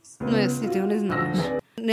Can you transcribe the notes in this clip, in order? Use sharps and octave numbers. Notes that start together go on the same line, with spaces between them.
C#2 B3
F4 F#4
D2 F3 C5 E6 A#6
C4 G#4 B4 D5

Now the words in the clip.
No jasně, ty ho neznáš. Ne.